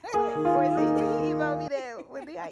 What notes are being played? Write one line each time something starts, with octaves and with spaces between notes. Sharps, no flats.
A#3 G#4
D#3
F4
D#3
A#3 D#4
A#3
D#3